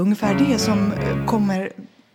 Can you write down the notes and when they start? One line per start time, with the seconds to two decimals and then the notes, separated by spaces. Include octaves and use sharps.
0.20 E2 C#3 F#3
0.57 A2 F#3 A3
0.93 C#2 C#3 G#3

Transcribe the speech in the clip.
ungefär det som eh, kommer